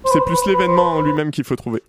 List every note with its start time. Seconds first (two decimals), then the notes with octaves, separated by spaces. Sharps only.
0.05 C5
0.10 B4
0.32 B4
0.54 B4
0.67 C5
0.76 B4